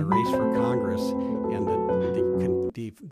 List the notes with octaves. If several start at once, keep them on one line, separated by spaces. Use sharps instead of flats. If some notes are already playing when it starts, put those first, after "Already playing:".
F#3 B5
C4
C5
A3
C4 B4
C4
A3
C4
C4
A3
B4
F#3 A4
F#3
A4
F#3
F#2 B4
F#3
F#3
F#2
F#3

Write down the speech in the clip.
mm-hmm. race for Congress, and the, the the